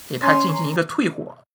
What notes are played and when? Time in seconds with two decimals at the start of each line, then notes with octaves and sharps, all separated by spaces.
0.22 C#4 C6
0.54 A#5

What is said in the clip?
给它进行一个退火，